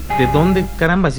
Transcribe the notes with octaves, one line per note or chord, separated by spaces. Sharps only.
C2 F#2 G3 G#4 G#5